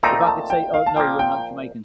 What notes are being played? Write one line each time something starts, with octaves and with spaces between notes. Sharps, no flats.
A#2 A3 C4 D#4 A#5
A5
G5
F5
A5
A#2 F3 A#3 G5
G5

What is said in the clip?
If I could say, oh no, you're not Jamaican,